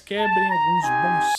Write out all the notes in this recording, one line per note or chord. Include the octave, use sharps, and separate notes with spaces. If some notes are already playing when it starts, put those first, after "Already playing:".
A5
A#5
C4 D#4 G4 G#5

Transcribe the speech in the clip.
quebrem alguns bons